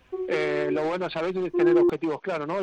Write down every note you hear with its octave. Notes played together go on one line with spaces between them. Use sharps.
F#4
F#4
F4